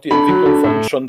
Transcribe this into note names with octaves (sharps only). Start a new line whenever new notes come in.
D3 B5
F#3
D3
A2